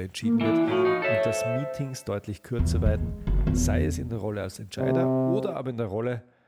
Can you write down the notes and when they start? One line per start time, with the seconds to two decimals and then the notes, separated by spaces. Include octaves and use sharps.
0.22 A#3
0.41 E3 D4 E4
0.68 A2 F3 F#4
0.85 D#4
1.02 A4 C#5 E5
1.34 C5
2.59 E2
2.86 G#3
3.27 F#1
3.47 E2 F#3
4.78 C3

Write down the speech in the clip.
entschieden wird und dass Meetings deutlich kürzer werden, sei es in der Rolle als Entscheider oder aber in der Rolle